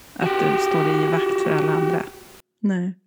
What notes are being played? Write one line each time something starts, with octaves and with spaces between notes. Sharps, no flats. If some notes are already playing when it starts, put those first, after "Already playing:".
F#4 G4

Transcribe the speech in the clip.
Att du står i vakt för alla andra. Nej.